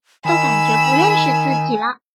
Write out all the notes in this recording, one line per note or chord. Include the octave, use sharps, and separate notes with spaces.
D#3 G#5 B5 E6